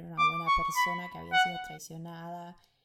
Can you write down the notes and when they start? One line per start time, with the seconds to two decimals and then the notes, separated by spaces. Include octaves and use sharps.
0.19 D6
0.48 C#6
0.76 B5
1.33 F#5